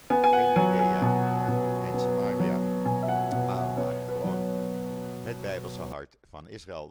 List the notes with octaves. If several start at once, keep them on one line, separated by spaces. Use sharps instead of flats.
B3 G#5
G#5
F#5
F#3 G#5
G#5
B2
B2
B3
F#3
B2 G#5
E5
F#5
B2 F#5
F#5
B3 C#5
B4
F#3